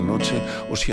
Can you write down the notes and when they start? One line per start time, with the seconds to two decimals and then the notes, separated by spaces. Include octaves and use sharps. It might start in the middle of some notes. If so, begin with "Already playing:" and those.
Already playing: D3 F#3 B3
0.20 A2